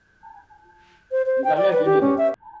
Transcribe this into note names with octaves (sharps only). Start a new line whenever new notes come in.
C5
C5
G5
D5
B4
G4
C#4
E5